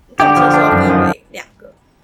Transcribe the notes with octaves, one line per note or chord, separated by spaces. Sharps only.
D3 G4
F3
D4
F#2 D#3
F3